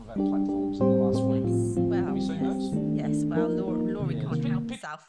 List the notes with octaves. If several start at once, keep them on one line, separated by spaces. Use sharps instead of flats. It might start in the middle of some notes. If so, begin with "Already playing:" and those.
G3 D4 G4
G3 D4 G4
A2 G3 C4 G4 C5
A2 G3 C4 G4 C5
A2 F3 C4 F4
A2 F3 C4 F4
G3 C4 G4
G3 C4 G4
D#3 A3 D4
D#3 A3 D4
F3 A#3 D#4 A#4
F3 A#3 D#4 A#4
C3 D#3 A#3
C3 D#3 A#3